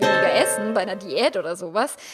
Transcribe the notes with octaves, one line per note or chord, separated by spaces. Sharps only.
A4 C5 C#5 D#5